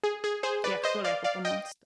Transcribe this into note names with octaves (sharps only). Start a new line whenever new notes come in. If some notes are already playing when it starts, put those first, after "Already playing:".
G#4
G#4
G#4 C5
B4 D5
C5 D#5
D5 F5
D5 F5
D#5 G5